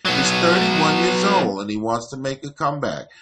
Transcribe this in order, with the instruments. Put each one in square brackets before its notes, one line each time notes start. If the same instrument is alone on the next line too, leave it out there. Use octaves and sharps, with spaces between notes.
[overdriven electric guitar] F#3 B3